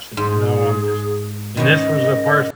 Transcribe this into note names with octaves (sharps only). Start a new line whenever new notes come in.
G#2 G#4
D#3 B3 C#4 D#5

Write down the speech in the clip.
said, you know, I'm just, and this was the first